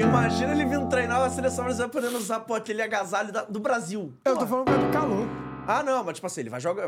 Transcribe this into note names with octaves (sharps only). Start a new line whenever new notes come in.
F2 A3
C2 D3 B3 F#4 G4 B5